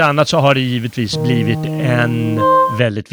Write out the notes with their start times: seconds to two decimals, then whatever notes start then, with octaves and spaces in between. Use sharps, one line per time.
1.13 D#3
2.38 C5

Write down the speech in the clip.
annat så har det givetvis blivit en väldigt